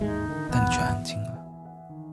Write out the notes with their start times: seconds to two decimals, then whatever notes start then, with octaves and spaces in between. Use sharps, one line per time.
0.01 D#2 G#2 G#3 D#4
0.28 D3 D#3
0.49 A#1 D#2 B3